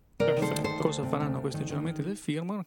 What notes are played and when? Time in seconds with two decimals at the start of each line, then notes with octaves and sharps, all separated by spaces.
0.19 C3 A#4 D5
0.37 D#3
0.42 A4 C5
0.53 D2
0.64 A4 C5
0.70 D2
0.86 D2
1.03 C3
1.20 D2
1.37 D2
1.54 D#3
1.70 D#3
1.86 D#3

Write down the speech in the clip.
Perfetto. Cosa faranno questi aggiornamenti del firmware?